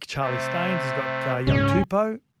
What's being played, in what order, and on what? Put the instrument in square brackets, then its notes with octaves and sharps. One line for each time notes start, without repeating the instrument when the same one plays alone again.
[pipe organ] C3 A3
[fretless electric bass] C#2 G#2 C#3 [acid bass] C#4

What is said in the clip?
Charlie Staines, he's got uh, young Tupo